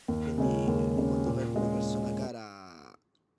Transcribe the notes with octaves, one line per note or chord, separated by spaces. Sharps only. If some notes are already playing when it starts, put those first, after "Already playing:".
D#2
C#3 G#3 C#4
D#2
C#3 G#3 C#4
A#2
G#3 C#4 F4